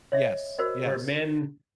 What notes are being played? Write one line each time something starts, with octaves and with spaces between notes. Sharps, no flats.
C#5 D#5 E5
F#4 A#4 C5 D#5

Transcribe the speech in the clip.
yes Where yes men